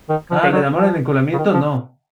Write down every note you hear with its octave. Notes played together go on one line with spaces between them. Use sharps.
D#3
F3
F#3
F3
C#3
D#3
F3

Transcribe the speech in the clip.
Ah, del amor al enculamiento, no.